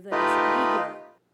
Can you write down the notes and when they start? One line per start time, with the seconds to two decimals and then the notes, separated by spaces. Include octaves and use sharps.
0.12 A3 D#4 F4 G4 B4 D#5